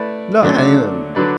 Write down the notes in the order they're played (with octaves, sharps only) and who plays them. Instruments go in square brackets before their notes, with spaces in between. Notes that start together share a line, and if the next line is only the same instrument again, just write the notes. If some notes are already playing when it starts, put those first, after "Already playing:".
Already playing: [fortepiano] A3 E4 B4 D5
D3 F#3 A3 D4
D3 F#3 D4 B4 D5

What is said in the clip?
لا. يعني